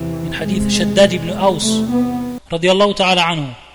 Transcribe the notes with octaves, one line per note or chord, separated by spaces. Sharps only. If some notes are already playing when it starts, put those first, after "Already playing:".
Already playing: E2 C3 E3
E2 C3 G#3
E2 B2
E2 C3 A3
B3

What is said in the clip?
une hadith Shaddad ibn Aus, radiallahu ta'ala anhu,